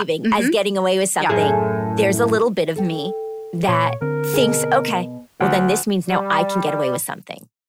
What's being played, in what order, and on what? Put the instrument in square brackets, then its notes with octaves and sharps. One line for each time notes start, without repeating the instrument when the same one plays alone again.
[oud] F#2 A2 G#4
[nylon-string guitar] A4 G5
[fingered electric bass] A#2 [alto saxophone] C#5
[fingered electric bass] D3 C4 [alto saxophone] A#4
[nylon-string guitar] B2 G#4
[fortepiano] D2
[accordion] G3